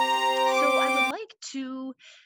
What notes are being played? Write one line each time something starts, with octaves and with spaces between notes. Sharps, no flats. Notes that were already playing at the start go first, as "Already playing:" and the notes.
Already playing: C4 G4 A#5
D6